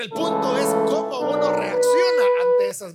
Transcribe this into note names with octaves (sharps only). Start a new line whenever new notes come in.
C#2 E3 A3 A4
B1 D4 A#4
B4